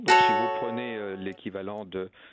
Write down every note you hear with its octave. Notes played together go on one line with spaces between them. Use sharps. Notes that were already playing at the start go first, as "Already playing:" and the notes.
F#4 A4 C#5